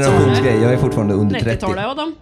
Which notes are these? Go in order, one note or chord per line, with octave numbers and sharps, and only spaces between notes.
G#2 D3 G4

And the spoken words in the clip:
generationsgrej. Jag är fortfarande under 30. 90-tallet, Adam.